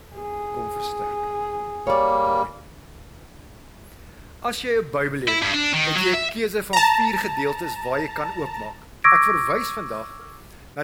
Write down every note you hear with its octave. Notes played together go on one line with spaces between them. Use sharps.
G#4
G3 A#3 C#5 D5
E4
G2
D4
D#3
F#3
E5
A5 A#5
C#6 D6 E6 G#6 A#6 D7